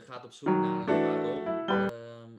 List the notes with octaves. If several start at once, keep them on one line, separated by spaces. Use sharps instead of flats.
D#3 F#3
E3 A3 D4 F#4 A4
E4
D#1 G3 B4 G7